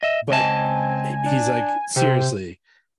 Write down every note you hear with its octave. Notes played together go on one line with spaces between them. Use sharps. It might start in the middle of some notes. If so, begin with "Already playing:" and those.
D#5 E5
C#2 C4 D#5 G#5 A5
D4
C3 G4 C5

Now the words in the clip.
But he's like, seriously,